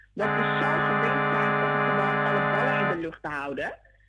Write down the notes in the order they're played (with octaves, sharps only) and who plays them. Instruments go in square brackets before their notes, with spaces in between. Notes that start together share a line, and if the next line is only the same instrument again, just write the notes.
[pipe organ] D3 G#3 C4 G#4 D5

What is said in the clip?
Dat we zo gewend zijn om gewoon alle ballen in de lucht te houden.